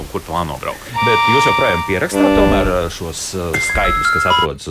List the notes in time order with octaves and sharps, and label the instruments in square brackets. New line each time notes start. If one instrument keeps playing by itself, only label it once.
[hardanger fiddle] A#5 D6
[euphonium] G2 [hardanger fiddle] D4
[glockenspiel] C7
G#6
E6
F6
B5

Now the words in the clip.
un kur plāno braukt. Bet jūs joprojām pierakstāt tomēr šos uh, skaitļus, kas atrodas